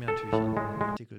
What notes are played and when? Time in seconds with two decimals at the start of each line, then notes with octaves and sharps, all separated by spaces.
0.08 A4
0.33 A2
0.57 G#3
0.81 G#3